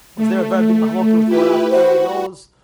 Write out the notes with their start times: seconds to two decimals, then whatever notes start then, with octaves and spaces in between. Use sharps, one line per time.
0.17 A3
1.28 E4 F4 G4 B4
1.70 F#4 C5